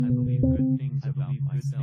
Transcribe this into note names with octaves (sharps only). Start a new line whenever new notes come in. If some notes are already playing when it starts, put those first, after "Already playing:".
Already playing: B3
B2
B2
E2 C4
C4